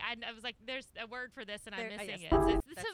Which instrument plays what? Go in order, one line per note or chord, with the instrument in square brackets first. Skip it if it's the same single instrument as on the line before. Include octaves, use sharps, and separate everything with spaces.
[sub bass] F#1 [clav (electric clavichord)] E4 G4 G#4